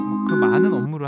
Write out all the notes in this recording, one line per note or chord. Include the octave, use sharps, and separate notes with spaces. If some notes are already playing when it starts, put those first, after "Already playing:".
Already playing: G#3 C4 D#4
F#4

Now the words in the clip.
막그 많은 업무를